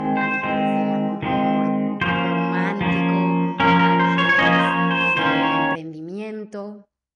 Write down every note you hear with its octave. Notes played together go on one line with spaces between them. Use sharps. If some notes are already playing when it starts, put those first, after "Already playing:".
Already playing: D#3 G#3 C4
C5
D#3 G#3 C4
D#3 G#3 C4
F3 A#3 C#4 C5
F3 A#3 C#4
F3 A#3 C#4 A#4
A#4
C5
C#5
C#5
F3 A#3 C#4 D#5
C5
C#5
C5
D#3 A#3 C#4 C5
C#5